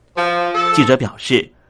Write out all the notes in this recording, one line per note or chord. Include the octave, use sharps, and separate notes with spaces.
F3
A4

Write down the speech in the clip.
记者表示，